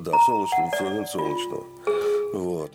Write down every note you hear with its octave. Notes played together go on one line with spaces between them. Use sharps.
A#5
F#5
D5
F4
G#4